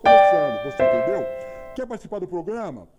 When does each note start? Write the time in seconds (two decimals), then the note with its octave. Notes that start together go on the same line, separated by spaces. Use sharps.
0.05 D5 G5
0.79 C5 E5